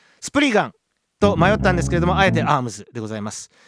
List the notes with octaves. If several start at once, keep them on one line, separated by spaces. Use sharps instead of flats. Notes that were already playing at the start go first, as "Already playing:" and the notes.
G2 F3 F#3
G1 C#2 E3
C2 C#3
D#2
A1 A#2 F3 A3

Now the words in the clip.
スプリガン と迷ったんですけれどもあえて ARMS でございます。